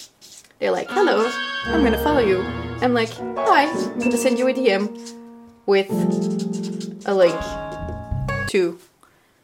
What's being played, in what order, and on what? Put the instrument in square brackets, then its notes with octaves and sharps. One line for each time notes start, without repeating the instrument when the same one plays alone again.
[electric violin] B3 F6
C#5 G6
[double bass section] C#2 G#3 A#3 [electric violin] G6
[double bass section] E2 A#2 [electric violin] F4 C#5
[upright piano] A#3 F#4 B4
C#5 E5 G5 G#5 C#6
B5 A6
A#2 F#3 G#3 A3 B3 D4
[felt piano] A#3 E7
[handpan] F3 G3 A3 G#4 A4
[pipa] G#3 C#4
[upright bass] D#3
E2 A2
G2 C3
[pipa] C#5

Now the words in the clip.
they're like, hello, I'm gonna follow you. I'm like, hi, I'm gonna send you a DM with a link to